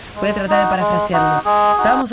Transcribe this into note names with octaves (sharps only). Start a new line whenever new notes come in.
G#3
D#4 F#4
G#3
D#4 F#4
G#3 G#4
D#4 F#4